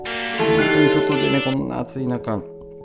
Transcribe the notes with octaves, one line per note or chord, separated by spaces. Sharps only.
G3 A#3 D4
E3 A3 F4 A4
D#4 G4 A4 F#6 C7
D4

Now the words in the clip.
本当に外でね、こんな暑い中、